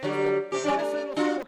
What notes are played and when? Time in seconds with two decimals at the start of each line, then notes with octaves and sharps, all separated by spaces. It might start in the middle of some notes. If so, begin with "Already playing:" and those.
0.03 D3 F#3 G3
0.52 C3 G4
0.64 G3 C#4 D4
0.79 A3
1.17 D4 F4 F#4